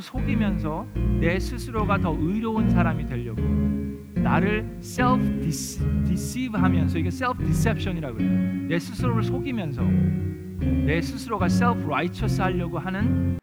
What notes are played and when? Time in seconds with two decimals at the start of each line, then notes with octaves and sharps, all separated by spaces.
0.15 G#1 G#2 D#3
0.95 A#1 G#2 F3
1.76 G#1 F#2 D#3 F#3
2.57 A#1 A#2 F#3 A#3
3.36 D#2 C#3 G#3
4.16 G#1 G#2 F3 A#3
4.98 C#2 C#3 G#3 C4
5.78 D#2 C#3 G#3
6.57 F#2 C#3 F#3 C4
7.38 F#1 F#2 D#3 F#3
8.18 G#2 F#3 C#4
8.98 C2 A#2 F3
9.79 F#2 D#3 F#3
10.59 D#2 C#3 F3 C4
11.40 G#2 F#3 C#4
12.20 C2 C3 F3
13.00 F#2 C#3 F3 C4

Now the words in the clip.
속이면서 내 스스로가 더 의로운 사람이 되려고 나를 self deceive 하면서 이게 self deception이라고 그래요. 내 스스로를 속이면서 내 스스로가 self righteous 하려고 하는